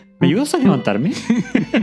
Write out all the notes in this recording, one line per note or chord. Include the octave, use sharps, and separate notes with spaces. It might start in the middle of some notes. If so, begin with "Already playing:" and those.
F3
G3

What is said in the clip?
¿Me ayudas a levantarme?